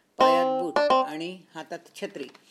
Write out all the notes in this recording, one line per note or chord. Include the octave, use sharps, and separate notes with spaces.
C4
D4
C4